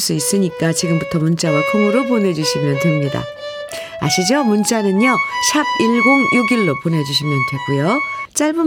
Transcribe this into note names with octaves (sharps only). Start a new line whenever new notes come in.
B4
B4
C#5
C#5
B4
C#5
D5
D5
E5
F#5
G#5
A5
C#6
B5
B5
C#6
B5
C#6
B5
C#6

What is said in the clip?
수 있으니까 지금부터 문자와 콩으로 보내주시면 됩니다. 아시죠? 문자는요, 샵 1061로 보내주시면 되고요. 짧은